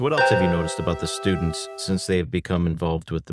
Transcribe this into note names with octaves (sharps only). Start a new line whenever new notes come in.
G4 B4 C5 E5 G5 A#5 G6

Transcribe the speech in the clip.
What else have you noticed about the students since they have become involved with the